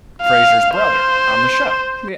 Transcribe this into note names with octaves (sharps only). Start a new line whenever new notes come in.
F5
C5